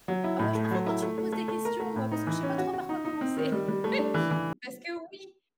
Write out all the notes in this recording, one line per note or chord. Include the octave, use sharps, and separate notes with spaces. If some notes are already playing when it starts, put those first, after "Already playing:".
F#3
E4
A2
A3
F#3
E4
A3
A3
A3
A3
A#4
A3
A2
D#4
E3
C#4
F#4
F#4
D#4
D#4
C4
D#3
G3
G3
A3
D4
E3
E3